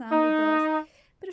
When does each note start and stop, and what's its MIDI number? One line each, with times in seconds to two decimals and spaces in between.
0.11 0.78 63